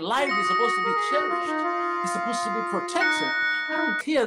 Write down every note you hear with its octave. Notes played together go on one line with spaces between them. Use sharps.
F#4
F4 D#6 A#6 C#7
F#4
F#4
A#4
G#4
F#4
F4
D#4
F4
F4
D#4 F#6 A#6 C#7
D#4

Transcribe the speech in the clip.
Life is supposed to be cherished. It's supposed to be protected. I don't care.